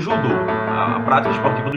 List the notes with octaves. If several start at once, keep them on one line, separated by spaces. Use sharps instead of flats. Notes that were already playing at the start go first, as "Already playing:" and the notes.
A2 A3
A2 F#3
A2
A2
A#2
A#2
A2 G3
A2 D#4